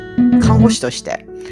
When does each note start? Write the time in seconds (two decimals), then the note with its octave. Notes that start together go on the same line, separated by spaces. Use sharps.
0.18 B3
0.32 B3
0.42 E2 B2 A3
0.59 A3